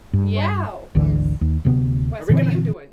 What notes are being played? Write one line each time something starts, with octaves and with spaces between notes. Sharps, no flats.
G2
G#1 D2 D3 E3
D#2
D1 D2 C3 B3
A#2 D3 E3 C4